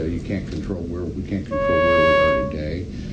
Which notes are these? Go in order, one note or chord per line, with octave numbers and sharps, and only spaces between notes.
C#5